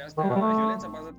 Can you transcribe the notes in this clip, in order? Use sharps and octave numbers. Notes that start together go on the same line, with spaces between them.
D#3
G3
B2
G3
A3